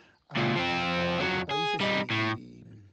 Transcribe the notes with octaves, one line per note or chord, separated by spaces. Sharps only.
C#2 A#2
F3 C4
F2 F#3
G#4
G3 D#4
A2